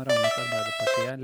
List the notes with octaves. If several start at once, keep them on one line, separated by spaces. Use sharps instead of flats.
D5
E5
C5